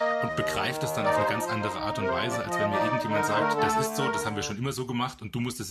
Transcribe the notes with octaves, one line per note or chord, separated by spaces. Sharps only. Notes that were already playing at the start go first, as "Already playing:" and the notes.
Already playing: A#3 D#5
D#2
D#3
D#2
D#4 D5
C5
F3 D5
C5
D#4
C3
A#4
C5
F3
D5
F3
D#5
D#4 D5
D3
A#4
A3 C5
A#4
A3 A4
D3
A#4
D3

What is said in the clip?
und begreift es dann auf eine ganz andere Art und Weise, als wenn mir irgendjemand sagt, das ist so, das haben wir schon immer so gemacht und du musst es